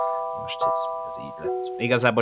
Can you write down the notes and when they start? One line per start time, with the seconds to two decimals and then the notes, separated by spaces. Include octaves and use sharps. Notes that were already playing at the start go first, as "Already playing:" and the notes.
Already playing: B4 E5 G5 B5 D6
0.61 B4 E5 G5 B5 D6
1.44 F#4 B4 F#5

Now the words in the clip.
Most ez, ez így lett. Igazából